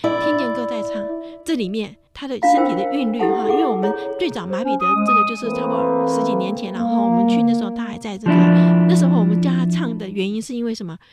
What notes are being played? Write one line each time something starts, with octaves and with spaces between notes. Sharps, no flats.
E4 D5
D4 F4 F5 A#5
D4 A#4 C5 G5 E6
E4 G4 A4 F#5 A5
G#4 A4 F#5 D6
G#4 C#5 A#5
C5
C#4
D#6
G#3
D#6
E3 A3 A#3 C4 B4
A#3
F3 D4 E4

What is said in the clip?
《听见歌在唱》。这里面他的身体的韵律哈，因为我们最早马彼得这个就是差不多十几年前，然后我们去那时候他还在这个那时候我们叫他唱的原因是因为什么？